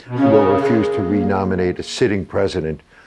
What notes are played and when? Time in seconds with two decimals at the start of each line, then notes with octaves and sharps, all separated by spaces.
0.07 B2
0.17 C#3 C#4
0.39 A#4
0.61 G#4
1.07 A#3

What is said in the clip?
will refuse to renominate a sitting president,